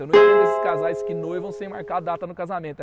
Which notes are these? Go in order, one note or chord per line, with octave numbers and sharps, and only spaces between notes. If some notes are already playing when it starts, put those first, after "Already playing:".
G#4 C5 E5